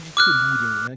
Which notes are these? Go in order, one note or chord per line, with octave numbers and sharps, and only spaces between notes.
D6 F6 F#6